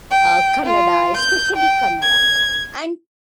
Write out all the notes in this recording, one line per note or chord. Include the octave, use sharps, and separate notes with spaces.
G5
F4
G6
G5
G#6